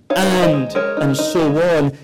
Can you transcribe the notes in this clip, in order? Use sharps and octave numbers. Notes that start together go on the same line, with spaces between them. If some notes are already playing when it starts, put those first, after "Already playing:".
D#4 C#5 F5
D#4
C5 D#5
G#3
G#3 A#4 C#5
D#4
D#4
G#3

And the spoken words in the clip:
and, and so on.